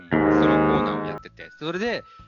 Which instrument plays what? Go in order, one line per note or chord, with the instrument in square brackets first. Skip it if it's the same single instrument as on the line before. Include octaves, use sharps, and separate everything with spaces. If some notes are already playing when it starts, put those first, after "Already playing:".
[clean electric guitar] D#2 [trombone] G#2